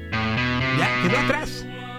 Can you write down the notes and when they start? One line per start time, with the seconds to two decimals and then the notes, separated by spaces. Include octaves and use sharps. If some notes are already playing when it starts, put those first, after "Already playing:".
0.13 A2
0.37 B2
0.60 C3
0.84 B2
1.09 B2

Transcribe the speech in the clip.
Ya, quedó atrás